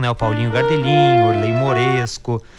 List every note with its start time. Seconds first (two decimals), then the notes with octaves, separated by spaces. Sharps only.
0.20 D4
0.53 A#4
0.85 F4
1.35 E5
1.69 F#4